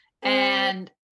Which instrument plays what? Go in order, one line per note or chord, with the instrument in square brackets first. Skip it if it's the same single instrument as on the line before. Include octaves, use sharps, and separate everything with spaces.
[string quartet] C4